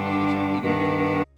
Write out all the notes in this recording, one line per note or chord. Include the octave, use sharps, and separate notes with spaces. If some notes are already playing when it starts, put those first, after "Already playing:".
Already playing: G2 D3 G3 D4
G2 D#3 B3 D4